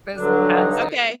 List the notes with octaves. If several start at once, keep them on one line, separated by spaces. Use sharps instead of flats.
G2 D3 F#3 D4
D#4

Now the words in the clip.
This has to okay.